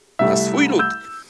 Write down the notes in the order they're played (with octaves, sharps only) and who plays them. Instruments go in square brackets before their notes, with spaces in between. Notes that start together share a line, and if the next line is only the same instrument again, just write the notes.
[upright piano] C2 G3 A3 [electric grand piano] E5
[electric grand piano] E6 G6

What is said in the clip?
na swój lud,